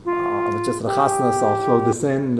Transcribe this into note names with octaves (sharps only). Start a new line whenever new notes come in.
F4
G4